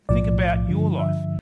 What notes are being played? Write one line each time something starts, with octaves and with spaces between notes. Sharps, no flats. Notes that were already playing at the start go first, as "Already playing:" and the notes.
B1 A2 F3 D5
G2 D3 F3
E5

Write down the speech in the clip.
Think about your life.